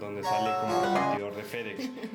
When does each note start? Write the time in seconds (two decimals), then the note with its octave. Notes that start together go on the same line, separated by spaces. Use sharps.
0.23 F#4 C#5 A#5
0.45 E6
0.68 F3 F4 F#4 C#5
0.83 G3 F#5
0.95 C#2 D5 D#5 G#5 C6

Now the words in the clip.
donde sale como repartidor de FedEx.